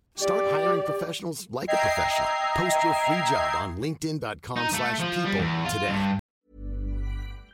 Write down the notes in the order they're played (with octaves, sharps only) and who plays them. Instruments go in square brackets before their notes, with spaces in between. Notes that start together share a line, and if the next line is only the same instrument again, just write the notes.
[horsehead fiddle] G4 D5
[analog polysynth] D#5 E5 G5 A#5 G#6 C7
[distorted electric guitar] D#4
A3
F3
G3
E2
F4
G2